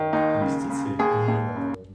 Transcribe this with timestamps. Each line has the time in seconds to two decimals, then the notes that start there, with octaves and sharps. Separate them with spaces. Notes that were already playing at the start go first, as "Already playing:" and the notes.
Already playing: D#3
0.13 D#2 D#4
0.41 C#3
0.70 C#3
0.99 D#2 G#4
1.28 D#2
1.56 C#3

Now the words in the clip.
инвестиций, mm-hmm.